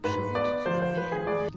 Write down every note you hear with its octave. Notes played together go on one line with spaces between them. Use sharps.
G#2 B4
B3 D5
F3 C5
C5
F3 B4
G#4
G#3 D5